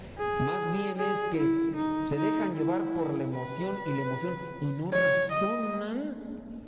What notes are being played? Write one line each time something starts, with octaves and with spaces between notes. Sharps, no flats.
G#4
G#4
E4
D#4
D#4
E4
B4
C#5
D#5